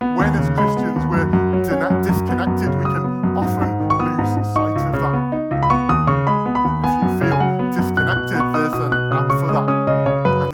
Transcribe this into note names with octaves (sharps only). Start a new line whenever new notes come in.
B3
D#2
C#3
G#3 B5
B3
D#2
F#2
F#2
F#3
C#4
F#2
F#2
B3
F#2
C#3
F#3 D#6
B3
F#2
G#2
G#2
D#3
C#6
B3 D#6
G#2
G#2
D#4 C#6
C#2
C#3
B3
D#4
C#2
B5
B3 C#6
D#2 D#6
C#3 C#6
G#3 B5
B3
B5
D#2
B3 G#5
F#2
C#3
G#5
F#3 F#5
B3
F#2
B2 F#6
B2 F#6
B3
C#6
D#4 D#6
B2 D#6
B2 F#6
C#3 D#6
C#3 C#6
G#3 D#6
C#4 D#6
C#3 D#5
C#3 C#5
F#2 B4